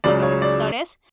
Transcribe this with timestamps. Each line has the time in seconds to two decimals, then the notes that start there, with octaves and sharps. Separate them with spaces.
0.04 C#2 C#3 F#3 D5
0.23 C#5
0.42 D5